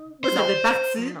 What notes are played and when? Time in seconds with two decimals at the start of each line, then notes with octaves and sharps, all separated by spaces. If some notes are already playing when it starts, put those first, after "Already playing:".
0.24 C5